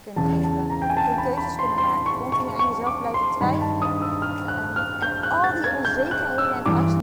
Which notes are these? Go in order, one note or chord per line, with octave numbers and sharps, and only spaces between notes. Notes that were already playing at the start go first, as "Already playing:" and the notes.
E2 C#3 E3 A5
A5
A#5
G5
G#5
A5
B5
B5
C6
C6
C#6
C#6
C#6
D6
C6
G2 D#3 B5
A5
D#6
E6
F6
F#6
F6
G6
F#6
A6
G#6
G6
F#6
E6
G2 E3 D6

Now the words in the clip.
kunnen geven, geen keuzes kunnen maken, continu aan jezelf blijven twijfelen. Ehm, en al die onzekerheden en angsten